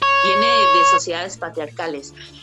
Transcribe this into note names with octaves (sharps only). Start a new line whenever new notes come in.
C#5